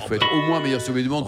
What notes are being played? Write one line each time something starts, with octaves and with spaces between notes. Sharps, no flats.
F#4 A4 D#5 B5 C#6